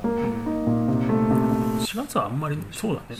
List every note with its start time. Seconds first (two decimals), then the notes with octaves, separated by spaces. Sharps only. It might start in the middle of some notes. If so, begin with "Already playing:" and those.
0.04 A#3
0.25 A#3
0.46 D#4
0.67 A#2
0.88 C3
1.09 A3
1.31 C3
1.51 C3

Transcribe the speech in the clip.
うん。4月はあんまりそうだね。